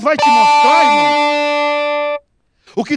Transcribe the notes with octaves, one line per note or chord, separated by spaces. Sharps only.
D5 A5